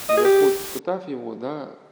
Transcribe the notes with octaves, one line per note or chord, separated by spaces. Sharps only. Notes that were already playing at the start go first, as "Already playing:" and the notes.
D#5
G#4
G4